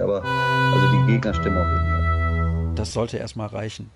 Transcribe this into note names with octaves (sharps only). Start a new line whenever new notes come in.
C3 B4
E2 E5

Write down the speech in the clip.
Aber also die Gegner stimmen auf jeden Fall. Das sollte erstmal reichen.